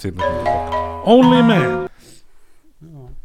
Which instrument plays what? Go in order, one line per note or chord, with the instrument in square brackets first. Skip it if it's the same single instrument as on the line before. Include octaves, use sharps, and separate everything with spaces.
[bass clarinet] E2 [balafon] C#5 D5 B5
[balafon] D#5 F5 G#5
D#5 B5
[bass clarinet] C#3 [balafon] E3 A#5 B5
[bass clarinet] A#3
[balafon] F#4 C5